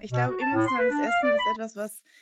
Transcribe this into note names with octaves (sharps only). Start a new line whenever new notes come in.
B2
F#4
A5
A2
C6
B4
D4
F5
D5
B5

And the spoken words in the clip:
Ich glaube, emotionales Essen ist etwas, was